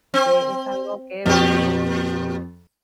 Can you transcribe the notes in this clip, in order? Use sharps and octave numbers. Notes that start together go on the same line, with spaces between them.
C4
F2 A#2 G4